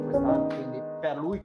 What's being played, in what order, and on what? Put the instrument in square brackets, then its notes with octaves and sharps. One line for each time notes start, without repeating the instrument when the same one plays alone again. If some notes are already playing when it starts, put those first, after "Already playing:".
Already playing: [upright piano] D#3 G#3 B3 D4
[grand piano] C#4 C#5
D#4 D#5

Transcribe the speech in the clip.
quest'anno, quindi per lui